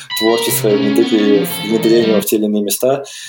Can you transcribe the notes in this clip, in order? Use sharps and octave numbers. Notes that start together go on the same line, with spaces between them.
B5
A#4
C3
C#4
C#4
B3
C#4
F3
A4
D#3
D#5
G3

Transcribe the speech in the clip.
творчества и внедрения в те или иные места